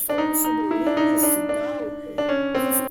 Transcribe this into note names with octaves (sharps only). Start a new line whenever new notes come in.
D4
D#4
D#4
E4
D4
D#4
D4
D4
D4
C#4
C4